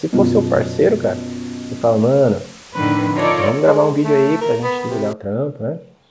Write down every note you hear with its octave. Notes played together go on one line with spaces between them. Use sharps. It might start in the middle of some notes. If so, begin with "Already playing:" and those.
F#2 B2 F#3 F4
F2 A2 D3 D#3 B4
D#4 F4 A4 A#4 C#5 D5
G#3
A3
A#4
B3
C3